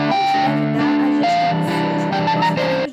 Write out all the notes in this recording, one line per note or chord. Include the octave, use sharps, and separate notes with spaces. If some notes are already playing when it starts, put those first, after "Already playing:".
Already playing: D3 A3 D4
G5
D3 A3 D4
D3 A3 D4
E3 G3 D4 F5
E3 G3 D4
E3 G3 D4 G5
A5
A#5
E3 G3 D4 C5